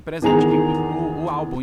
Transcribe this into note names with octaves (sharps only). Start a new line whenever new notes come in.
E2 D#3 G#4 A#5 F7